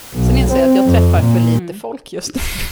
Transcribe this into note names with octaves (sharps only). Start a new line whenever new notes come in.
B1
C4
F2
A#2